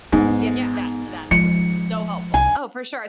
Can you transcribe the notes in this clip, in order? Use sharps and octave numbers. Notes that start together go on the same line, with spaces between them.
G#2 B3
F3 G#3 C#7
C2 G#5